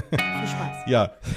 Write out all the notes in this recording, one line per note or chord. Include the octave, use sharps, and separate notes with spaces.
F#2 D#5 F#5
C#3
F#2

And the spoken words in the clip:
Viel Spaß. Ja,